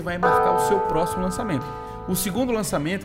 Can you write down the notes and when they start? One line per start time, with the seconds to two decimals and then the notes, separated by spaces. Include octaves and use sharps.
0.23 B3 A4 D#5 G5